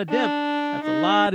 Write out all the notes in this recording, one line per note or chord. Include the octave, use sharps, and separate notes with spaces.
D4
D#4